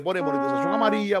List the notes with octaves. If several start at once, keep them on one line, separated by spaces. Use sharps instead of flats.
C#4